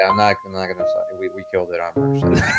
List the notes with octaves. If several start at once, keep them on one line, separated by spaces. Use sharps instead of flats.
C6
D#5
C#3
F2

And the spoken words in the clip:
I'm not I'm not gonna say we, we killed it on merch. Set.